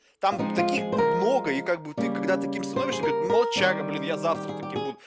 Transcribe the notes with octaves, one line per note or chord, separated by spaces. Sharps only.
F4
F3 G#3 C4 D#4
F4
G#4
C5
A#4
C#3 G3 A#3 C#4
C5
G#4
A#4
A#4
D#3 G3 C4
G4
G#4
G4
G#4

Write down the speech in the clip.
Там таких ну, много, и как бы ты когда таким становишься, говорит, ну молчага, блин, я завтра таким буду.